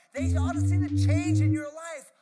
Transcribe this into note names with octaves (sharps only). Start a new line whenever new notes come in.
F2
G2
G2
G#2